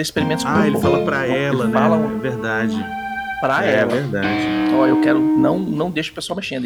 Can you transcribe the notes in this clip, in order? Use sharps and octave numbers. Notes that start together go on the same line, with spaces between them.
A#3 C4
G#3
F4 A4 A#4 D#5
F4
A3
A3
G5
F4
D#4 F#5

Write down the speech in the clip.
experimentos com o Ah, meu ele corpo. fala pra Ele ela, né? fala É verdade. Pra é ela. verdade. Ó, eu quero. Não, não deixa o pessoal mexendo.